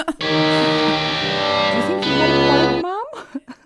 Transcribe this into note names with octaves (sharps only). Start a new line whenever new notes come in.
D#3 G4 C#5
G2
C#2 B3